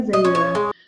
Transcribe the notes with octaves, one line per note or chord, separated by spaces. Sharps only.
D#5
C#4
C#5
G#3